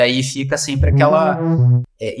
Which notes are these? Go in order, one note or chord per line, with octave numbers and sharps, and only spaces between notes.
E2
C#3
F#3
E3
B2